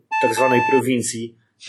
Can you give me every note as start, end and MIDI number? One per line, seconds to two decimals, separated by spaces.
0.12 0.30 81
0.37 0.79 81